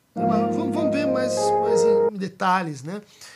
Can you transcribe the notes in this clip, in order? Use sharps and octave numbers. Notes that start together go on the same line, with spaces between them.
G#2 F3 A#3 F5
D#5
C5
G#4
A#4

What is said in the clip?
Né? Mas vamos, vamos ver mais, mais em detalhes, né?